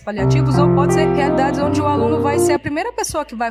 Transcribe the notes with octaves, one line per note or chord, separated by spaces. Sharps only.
C2
F3
G4
D#4
G2
A#3
F4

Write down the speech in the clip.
paliativos, ou pode ser realidades onde o aluno vai ser a primeira pessoa que vai